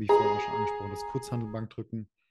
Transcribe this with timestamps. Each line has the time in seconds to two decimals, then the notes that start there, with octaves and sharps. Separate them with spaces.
0.09 G#4 A#5